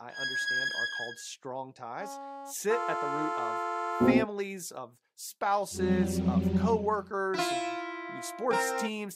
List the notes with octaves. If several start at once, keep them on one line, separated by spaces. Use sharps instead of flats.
G#6
C#4
F4 A4
B1 A#3 C4
F2 F#3 G3
E4 F4
C4 A#4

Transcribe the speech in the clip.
I understand are called strong ties, sit at the root of families, of spouses, of coworkers, of sports teams,